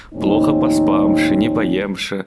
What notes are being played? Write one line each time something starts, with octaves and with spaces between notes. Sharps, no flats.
D#2 A2 F3 C4 C#4 D#4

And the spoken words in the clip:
плохо поспамши, не поемши.